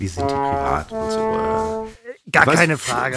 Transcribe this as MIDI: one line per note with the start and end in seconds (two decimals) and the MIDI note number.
0.17 0.73 49
0.91 1.85 57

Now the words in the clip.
Wie sind die privat und so? Äh, Gar was- keine Frage.